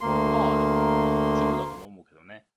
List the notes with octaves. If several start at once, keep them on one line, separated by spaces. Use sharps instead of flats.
D2 A#3 C6